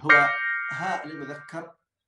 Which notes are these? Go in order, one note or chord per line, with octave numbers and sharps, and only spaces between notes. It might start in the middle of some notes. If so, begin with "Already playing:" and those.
D6 F6 G6 A#6 C7 C#7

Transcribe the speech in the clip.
هو هاء للمذكر